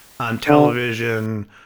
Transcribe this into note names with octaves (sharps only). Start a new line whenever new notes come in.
D3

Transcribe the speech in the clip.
on television